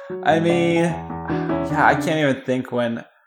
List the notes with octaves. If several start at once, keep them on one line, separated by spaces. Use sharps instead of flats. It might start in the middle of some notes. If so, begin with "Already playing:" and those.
Already playing: C#5
F#3
G#2
C#3 D5 F#5
E3
E5 G#5
E2
E2
E3 D4 F#4
E2 C#4 E4
E2 D4
C#3 D4